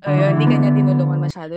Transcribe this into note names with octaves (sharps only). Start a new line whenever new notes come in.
D3
E3
E3
D3
B3